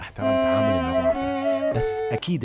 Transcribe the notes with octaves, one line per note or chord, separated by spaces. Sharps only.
C4 E5
F#5
E5
E5
C#4 F#5
E5
D#5
A4 F#5